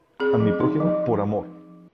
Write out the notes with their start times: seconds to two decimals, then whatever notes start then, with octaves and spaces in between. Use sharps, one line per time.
0.20 C4 G#4
0.40 F3
0.60 D#4
0.80 F3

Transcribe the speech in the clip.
a mi prójimo por amor.